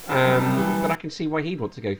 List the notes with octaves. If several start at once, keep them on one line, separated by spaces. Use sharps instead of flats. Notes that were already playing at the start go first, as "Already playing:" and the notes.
F#1 A5
F#2
A5
G3
E3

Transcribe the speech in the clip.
Um, but I can see why he'd want to go.